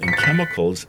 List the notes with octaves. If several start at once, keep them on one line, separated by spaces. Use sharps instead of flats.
C#7
B6
A6
F#6
B6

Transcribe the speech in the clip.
in chemicals